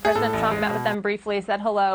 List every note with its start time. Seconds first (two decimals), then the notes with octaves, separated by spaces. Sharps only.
0.05 G#4
0.15 A2 A4
0.33 A1
0.51 G#3
0.69 B2